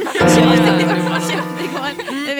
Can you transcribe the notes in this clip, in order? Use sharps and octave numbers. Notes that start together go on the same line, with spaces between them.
D#3 F3 A#3 B3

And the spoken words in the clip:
Jævlig bra dato. Kjøpte i går. Det er